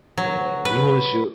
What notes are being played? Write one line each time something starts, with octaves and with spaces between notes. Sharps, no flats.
F#3
B4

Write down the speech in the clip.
えー日本酒